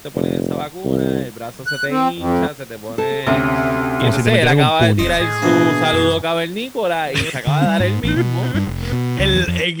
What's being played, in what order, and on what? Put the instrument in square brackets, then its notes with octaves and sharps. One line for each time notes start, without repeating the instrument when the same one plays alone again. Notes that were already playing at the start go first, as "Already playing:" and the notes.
[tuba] F1
C2
[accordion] F#6
C4
F2
[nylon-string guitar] A4
[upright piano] D2 [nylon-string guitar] C3 C#4
[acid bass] D#1 [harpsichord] D#5 C6
[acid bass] A2 [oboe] G#4
[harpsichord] B2 E3 A#3 [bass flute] D4
[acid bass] F#2 [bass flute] B4
[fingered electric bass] D3
G3
G#2
A1
B2
G2
F1
B2
C#2
E2
F2